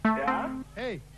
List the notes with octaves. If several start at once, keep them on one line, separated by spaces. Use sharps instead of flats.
A3
C4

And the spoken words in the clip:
Ja? Hey,